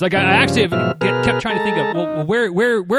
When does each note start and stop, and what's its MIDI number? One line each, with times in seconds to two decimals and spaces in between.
0.16 0.64 43
0.16 0.64 49
0.16 0.64 53
0.72 0.92 44
0.72 0.92 47
0.72 0.92 53
0.72 0.92 54
0.72 0.92 76
0.72 0.92 89
1.01 1.40 47
1.01 1.40 68
1.01 1.40 70
1.01 1.40 71
1.01 1.40 89
1.50 1.92 56
1.50 1.92 69
1.50 1.92 81
1.50 1.92 82
1.95 2.22 63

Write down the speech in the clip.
Like I, I actually have get, kept trying to think of well, where where where